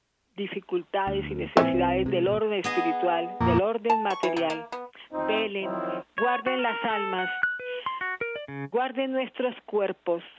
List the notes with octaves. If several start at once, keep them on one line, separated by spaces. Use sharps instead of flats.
D2
A#2 E3 F3 C4
C2
C3 G#3
A1 B2
B3 G#4 D#5
F2 A#2 A#3
A5
C#6
E3
C3
A#3
B3
F2 C4 D#4
D#3 F3 F#3 C4 D#4 E4
C#5
F#4
A#4
A4
F#5
F#6
B4
C6
F#4
A#4
D5
C#3